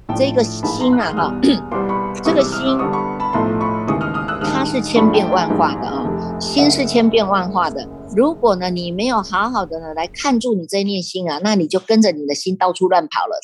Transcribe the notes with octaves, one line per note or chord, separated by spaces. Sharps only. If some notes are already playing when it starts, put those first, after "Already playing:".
A2 F3 A3 D4 G5 A5
A#1 G#2 E3 A5 B5
A#5 C6
F#6
D#6 F6
E2 B2 G3 D#6 F6
C2 B2 G3 B3 C6 D6
B5 C#6
C2 C3 E3 G#3 C#6 D#6
D6 E6
D#6 F6
D6 E6
G2 D3 G3 B3 C#6 D#6
B5 C#6
A5 B5
B1 A2 F3 A3 A#5 C6
B5 C#6
D#2 C#3 E3 G#3 C#6 D#6
D#6 F6
D#6 F6
E6 F#6
A1 G2 D#3 G#3 D#6 F6
G#2 F3 A3 D4 B5 C#6
G5 A5
G#5 A#5
A#1 G#2 E3 G3
F1 F2 C3
F#1 F#2 C#3 E5 F#5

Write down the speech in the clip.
这个心啊哈，这个心。它是千变万化的啊，心是千变万化的。如果呢，你没有好好的呢来看住你这一念心啊，那你就跟着你的心到处乱跑了。